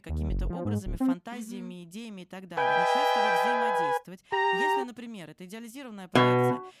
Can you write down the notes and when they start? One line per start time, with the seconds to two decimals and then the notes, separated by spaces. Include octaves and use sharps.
0.09 D#2
0.29 F#1
0.50 F3
0.65 G#2
0.86 D1
1.00 C4
2.57 B4 D#5 E5 G5 G#5
4.32 G4 A#5
6.15 B2